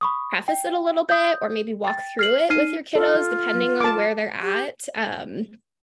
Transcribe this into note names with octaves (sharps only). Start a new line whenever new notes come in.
B5 C#6 D#6
G5
D#6 G6
G5 A6
F6 C7 F#7
D#4 F6 C7 D#7
F4 A4
A5 D6
G4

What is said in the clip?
preface it a little bit or maybe walk through it with your kiddos depending on where they're at um,